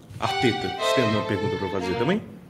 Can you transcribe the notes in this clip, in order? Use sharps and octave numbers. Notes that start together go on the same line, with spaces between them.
G4 F#5
A4 C5 D#5 E5
A4
A#3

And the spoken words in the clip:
Arteta, você tem alguma pergunta para fazer também?